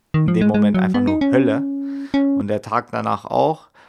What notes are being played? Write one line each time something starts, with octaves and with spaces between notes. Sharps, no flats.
D#3
F3
G#3
G#3
F#3
B3
D#4
C#4
C#4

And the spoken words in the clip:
in dem Moment einfach nur Hölle. Und der Tag danach auch.